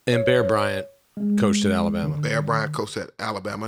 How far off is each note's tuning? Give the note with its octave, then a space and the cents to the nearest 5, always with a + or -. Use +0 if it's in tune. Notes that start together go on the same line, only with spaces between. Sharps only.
C#5 +0
G#3 -15
D3 +25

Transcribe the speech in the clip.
And Bear Bryant coached at Alabama. Bear Bryant coached at Alabama.